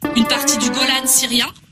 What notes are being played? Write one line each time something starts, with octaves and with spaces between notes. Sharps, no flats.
D4
D4
C#4
D4
B3
C4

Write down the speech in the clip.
Une partie du Golan syrien,